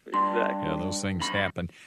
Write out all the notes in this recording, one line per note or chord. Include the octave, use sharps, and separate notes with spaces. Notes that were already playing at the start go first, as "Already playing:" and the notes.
G2 C6
F#2 B5